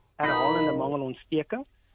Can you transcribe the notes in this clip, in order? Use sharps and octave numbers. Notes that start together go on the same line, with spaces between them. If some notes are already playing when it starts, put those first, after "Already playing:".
B1 A#3 D#4 F4 B5